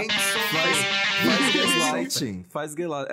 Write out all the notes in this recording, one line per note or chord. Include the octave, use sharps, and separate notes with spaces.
G#3
G3
G#3
C4
G3
G3
G#3
G3
A#3
C4
D4
F4